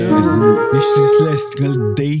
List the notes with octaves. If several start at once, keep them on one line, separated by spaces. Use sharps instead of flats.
D#4
F4
G#4
A#4
G#4
F#4
G#4